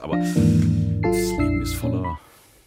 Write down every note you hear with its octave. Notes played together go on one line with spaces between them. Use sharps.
F3 D4 F4 F5 A#6
E2 G#2 D#3 E3 A#3 D4
G#1 F#3 F4 A4 A5 C7
A#1 F2 D4 E4 E6 C7
A#2 C#4 D4
B5